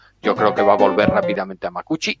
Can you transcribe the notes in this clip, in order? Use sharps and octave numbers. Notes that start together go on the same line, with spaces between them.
F#3 B3 D4
C3 F#3 F#5
G#4 A4 D#5 G5
C4 D4 F4 A4 C5 D5
F#3 G3 D5
F3